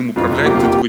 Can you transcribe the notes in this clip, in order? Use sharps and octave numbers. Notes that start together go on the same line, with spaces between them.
F2 F4
C3
A#3 G4
F4
F3 G4